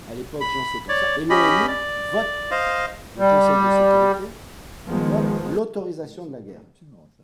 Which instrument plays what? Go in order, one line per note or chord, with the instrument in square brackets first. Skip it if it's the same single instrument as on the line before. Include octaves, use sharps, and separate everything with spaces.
[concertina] B5
C#5 D5
C#4 G4 D#5 B5
D5
C5 D#5 F5
[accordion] G3
[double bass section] D#3 F3 G#3 B3